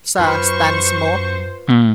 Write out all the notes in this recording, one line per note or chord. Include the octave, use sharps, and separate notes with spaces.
F#2 F4 B4 C5 C#6